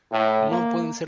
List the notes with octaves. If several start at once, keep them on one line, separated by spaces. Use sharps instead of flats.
A2
A#3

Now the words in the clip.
no pueden ser